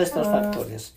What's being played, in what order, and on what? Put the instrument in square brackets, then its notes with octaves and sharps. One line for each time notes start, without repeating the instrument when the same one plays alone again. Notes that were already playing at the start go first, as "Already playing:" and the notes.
[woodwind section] D4
A#3
G#3